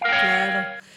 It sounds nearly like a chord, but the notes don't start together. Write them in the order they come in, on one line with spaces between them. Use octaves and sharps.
F5 A#4 G5 C#5